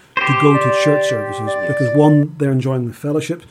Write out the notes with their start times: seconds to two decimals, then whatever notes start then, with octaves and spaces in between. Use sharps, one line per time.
0.17 G4 C5
0.54 D5
1.47 D5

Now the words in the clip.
to go to church services Yes. because one, they're enjoying the fellowship.